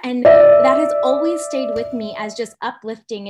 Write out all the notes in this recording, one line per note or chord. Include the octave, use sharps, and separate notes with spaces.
D5 E5